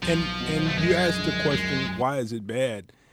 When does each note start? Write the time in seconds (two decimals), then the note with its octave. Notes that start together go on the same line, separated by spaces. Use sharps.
0.02 B1 F3
0.40 B2 F#3
0.66 A3
0.77 F#2 G#3
1.14 D3 F3
1.51 F#2 G#3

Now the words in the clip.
And and you asked the question, why is it bad?